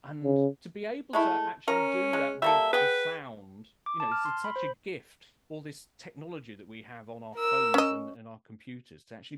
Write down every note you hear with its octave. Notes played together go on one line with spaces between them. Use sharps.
C#3
G#3 A3 E4
C#4 A#4 A#5
G#3
G3 A#3 A4 E5
G#4 B4 F#5 G5
D6
A5
F6
C6
B5
C5
A#4 E6
C#4 D#5